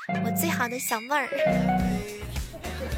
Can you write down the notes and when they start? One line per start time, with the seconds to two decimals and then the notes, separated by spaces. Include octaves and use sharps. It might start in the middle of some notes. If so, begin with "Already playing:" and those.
0.09 G#2 D#3 F#3 F5
1.32 C#5
1.39 D#5
1.45 F2 D#3 F#3 B3 F5
1.69 F#5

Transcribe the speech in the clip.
我最好的小妹儿。